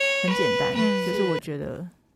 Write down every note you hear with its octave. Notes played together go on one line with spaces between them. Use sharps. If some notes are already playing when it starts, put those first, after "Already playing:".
Already playing: C#5
B4
B4